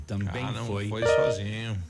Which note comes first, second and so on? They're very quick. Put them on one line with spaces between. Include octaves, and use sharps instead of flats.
D5 A#4 D#5